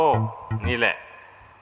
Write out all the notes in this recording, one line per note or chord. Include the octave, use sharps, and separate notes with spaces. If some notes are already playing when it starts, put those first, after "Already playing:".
A2
A2
F2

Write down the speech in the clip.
กนี่แหละ